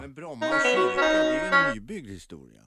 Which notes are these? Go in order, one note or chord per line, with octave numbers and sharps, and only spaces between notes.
D#4
C#4
B3
F#4
C#4
D#4
C#4